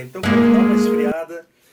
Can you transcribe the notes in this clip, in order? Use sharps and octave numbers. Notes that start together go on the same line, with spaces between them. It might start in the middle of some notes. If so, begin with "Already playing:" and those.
G#3 A#3